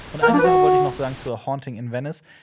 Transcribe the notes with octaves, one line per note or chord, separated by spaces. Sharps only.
A#4
A#3
D4
B4
F#4